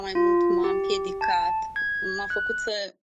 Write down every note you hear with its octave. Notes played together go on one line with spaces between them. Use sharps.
F4
G4
A5
G#6
F#6